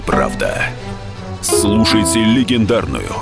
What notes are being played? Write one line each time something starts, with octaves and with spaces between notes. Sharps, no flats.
G3 B3 A#6
E4 F4 G#4
C4